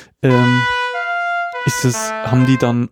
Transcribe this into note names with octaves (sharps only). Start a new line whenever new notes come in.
B4
F5
B4
A3
C5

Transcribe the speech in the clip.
Ähm, ist das, haben die dann